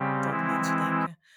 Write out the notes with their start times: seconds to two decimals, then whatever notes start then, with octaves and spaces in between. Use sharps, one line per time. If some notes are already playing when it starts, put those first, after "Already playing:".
Already playing: C#3 G3 C4 G4
0.30 E3 G#3 C4 E4